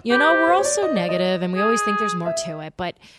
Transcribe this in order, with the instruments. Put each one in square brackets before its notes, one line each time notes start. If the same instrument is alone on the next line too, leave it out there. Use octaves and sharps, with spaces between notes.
[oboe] G4 [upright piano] B4
[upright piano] C5
C5
C#5
D5
D#5
D5
D#5
[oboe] G#4
[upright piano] E5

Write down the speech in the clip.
You know, we're all so negative and we always think there's more to it, but